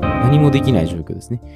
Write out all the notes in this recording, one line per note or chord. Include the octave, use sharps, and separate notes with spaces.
G2 C#3 G#3 C4 D4 D#5